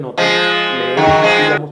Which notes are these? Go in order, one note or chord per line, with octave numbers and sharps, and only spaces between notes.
F3 G#3
D#3 F#3
F3 G#3